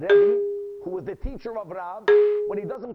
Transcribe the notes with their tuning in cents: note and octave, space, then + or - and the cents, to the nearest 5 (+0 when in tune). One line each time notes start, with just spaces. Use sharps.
G#4 -40
G#4 +5